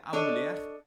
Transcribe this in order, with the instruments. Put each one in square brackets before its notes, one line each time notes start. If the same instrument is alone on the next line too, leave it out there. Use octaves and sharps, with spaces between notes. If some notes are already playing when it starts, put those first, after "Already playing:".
[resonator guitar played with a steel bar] D4 A4 C#5 D#5